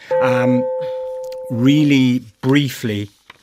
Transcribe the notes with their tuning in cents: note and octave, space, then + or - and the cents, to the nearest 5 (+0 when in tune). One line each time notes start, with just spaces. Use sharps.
C5 -25 A5 +0